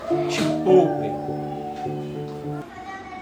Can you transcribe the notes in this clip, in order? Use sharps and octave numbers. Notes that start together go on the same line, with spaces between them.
D3 F4
D#2 D#4
D3 D4
D2
D2
D3
D2
D3
D3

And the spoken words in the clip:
te poupem.